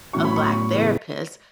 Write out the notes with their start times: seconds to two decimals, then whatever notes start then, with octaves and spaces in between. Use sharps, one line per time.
0.13 A2 F#3 C#4 E4 C#6
0.25 B5
0.36 C#6
0.73 C#3 E3 B3